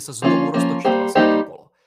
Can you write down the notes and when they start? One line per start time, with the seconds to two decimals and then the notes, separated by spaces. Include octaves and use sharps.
0.22 F3 A#3 C#4 F4
0.54 F3 A#3 C#4 F4
0.84 G3 A#3 D#4 G4 C5
1.15 G3 A#3 D#4 G4 C5